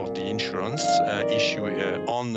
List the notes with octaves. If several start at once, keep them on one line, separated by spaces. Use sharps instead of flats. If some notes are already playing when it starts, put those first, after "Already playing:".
Already playing: C2 A#2
G1 F2 D#3 D5 F5
A#4 D5
G#4 C5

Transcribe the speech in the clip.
of the insurance uh, issue uh, on